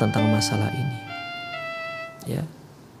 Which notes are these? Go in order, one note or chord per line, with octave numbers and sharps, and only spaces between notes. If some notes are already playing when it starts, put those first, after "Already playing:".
Already playing: G5
D4
F5
E5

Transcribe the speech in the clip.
tentang masalah ini. Ya.